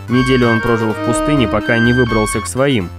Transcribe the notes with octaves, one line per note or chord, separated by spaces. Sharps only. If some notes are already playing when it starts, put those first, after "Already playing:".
C#6 G6
A#4
D#4 D#5
G6
C#6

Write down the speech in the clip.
Неделю он прожил в пустыне, пока не выбрался к своим.